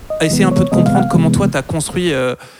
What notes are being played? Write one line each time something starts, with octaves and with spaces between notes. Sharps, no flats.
D#5
C3 E3 G#3 B3
C#5
C3 E3 G#3 B3 D#5
F5
F#5
F5
C3 E3 G#3 B3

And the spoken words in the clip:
essayer un peu de comprendre comment toi, tu as construit euh,